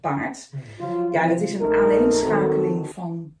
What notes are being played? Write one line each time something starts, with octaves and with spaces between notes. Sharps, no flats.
F3 F#3 F4
C3 F3
A#1 A3 D#4 A#4
D#3 F#3 C4 F#4 A4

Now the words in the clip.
paard. Ja, het is een aaneenschakeling van